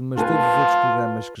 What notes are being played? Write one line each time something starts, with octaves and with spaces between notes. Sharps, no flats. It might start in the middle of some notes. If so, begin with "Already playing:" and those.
F4 B4 G#5 A5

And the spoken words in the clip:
mas todos os outros programas que